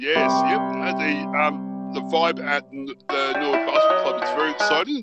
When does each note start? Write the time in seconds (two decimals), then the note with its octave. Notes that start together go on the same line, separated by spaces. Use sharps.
0.15 C3 G3 C#5 G5
3.09 F#4
3.34 G3
3.53 E4
3.76 D#5
3.90 F#3
4.22 B2
4.40 B4
4.60 G#3